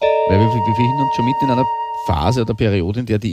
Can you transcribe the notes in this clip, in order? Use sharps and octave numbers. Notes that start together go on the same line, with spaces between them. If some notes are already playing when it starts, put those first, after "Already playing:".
A4 D5 D#5 A#5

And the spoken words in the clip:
weil wir, wir befinden uns schon mitten in einer Phase oder Periode, in der die